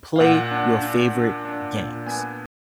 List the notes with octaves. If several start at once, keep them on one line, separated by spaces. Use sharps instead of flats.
F5
A#2 F#5
D4
D4
D4
D4
A#2
B3 G#5